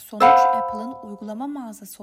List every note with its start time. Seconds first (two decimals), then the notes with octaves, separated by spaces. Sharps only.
0.20 C5 F5 F#5 G#5 B5 E6